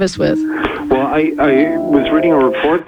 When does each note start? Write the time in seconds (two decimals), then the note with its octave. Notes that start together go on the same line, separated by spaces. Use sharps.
0.16 D#4
0.77 D4
1.38 D#2 E4
2.15 C5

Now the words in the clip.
us with? Well, I, I was reading a report